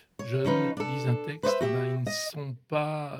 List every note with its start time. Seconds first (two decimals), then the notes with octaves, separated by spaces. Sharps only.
0.19 C#5
0.45 F3 C#4 D#4 B4
0.77 D4 A4
1.43 B4 C5 D5 E5
1.61 F#4 G4 E5
2.06 D#5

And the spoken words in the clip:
jeunes lisent un texte, ben, ils ne sont pas...